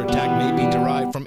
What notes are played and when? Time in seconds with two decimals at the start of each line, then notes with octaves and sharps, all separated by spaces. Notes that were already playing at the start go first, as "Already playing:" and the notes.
Already playing: B2 G3
0.08 B3
0.25 E3
0.41 E3
0.57 G3